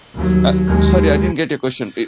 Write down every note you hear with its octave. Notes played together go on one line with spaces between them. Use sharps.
D#2 F#3
D#2 G#3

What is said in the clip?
Sorry, I didn't get your question.